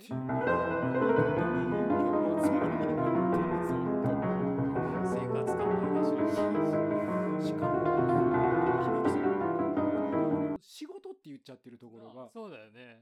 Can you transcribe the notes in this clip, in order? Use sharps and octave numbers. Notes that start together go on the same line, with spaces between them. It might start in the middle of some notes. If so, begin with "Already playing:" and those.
C3
C2
B4
F2 C5
E3
B4
C3
C5
A3 B4
A#4
D2 B4
F3
C3
G#3
G2 F4
G#3
D#4
E3
D#4
G2
F4
E2 E4
D#3
C3 F4
E4
F#3 F4
E2
F3
C3
G#3
C#2
F#3
C#3
C#2
E2 F#4
F#3
F#4
B2 G4
A3
F2 F#4
G#4
F#3
G4
D3
D#4
A3
G#2 E4
G#3 D#4
D#3 E4
G#2 E4
G#2
F#3
D#3
G#2
D2 F4
F#4
D#3
F4
C3 F#4
F4
D2 F#4
C2 F4
F#4
E3 F4
C3 F#4
F4
A3
G2 G4
G3 F#4
E3 F4
G2 E4
G2 D#4
G#3
D#3 E4
G2